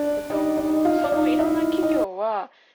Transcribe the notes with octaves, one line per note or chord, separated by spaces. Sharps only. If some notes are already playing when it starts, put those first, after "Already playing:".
Already playing: D4 D5
D#4 D#5
D#4 D#5
F4 F5
D5
D#4 D#5
E4 E5
D#5